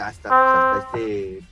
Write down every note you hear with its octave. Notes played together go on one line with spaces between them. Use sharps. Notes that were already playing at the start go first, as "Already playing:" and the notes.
C4